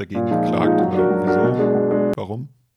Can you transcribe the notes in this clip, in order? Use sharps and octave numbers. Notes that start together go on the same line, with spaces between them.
A#2
F3 G#3 D#4
A#2
F3 G#3 D#4
F#3
D4 F#4 A#4
F#3
D4 F#4 A#4
B2
G#3 D4
B2
G#3 D4